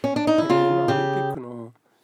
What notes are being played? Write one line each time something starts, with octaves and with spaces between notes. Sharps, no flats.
C#4
D4
D#4
E4
C#3 F4
C#3 G4